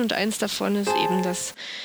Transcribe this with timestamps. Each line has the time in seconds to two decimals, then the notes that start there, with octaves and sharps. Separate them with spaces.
0.87 G#4 C5 A5